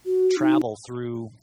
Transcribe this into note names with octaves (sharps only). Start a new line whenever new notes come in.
F#4
D#4